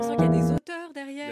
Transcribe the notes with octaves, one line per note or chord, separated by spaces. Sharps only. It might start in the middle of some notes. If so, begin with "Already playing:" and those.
Already playing: A#3
E2 E3